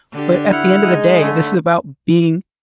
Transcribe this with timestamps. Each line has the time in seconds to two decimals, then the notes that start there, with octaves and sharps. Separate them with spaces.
0.13 D3 D4 G4
0.52 E4 F#5 F6
0.83 G#3 D#4 D#5 G#5
1.21 D3 A3